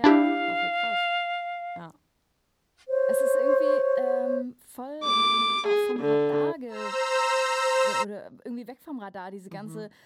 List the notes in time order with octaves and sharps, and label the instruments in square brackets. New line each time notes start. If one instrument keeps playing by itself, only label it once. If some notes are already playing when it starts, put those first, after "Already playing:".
[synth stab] D4 E4 G4 [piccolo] F5
[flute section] C5 C#5
[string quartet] D6
G#4
D3
[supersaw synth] C5 A#5 E6